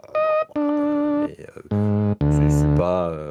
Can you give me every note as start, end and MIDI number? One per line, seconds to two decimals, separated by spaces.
0.15 0.42 75
0.56 1.26 62
1.71 2.13 44
2.21 2.79 38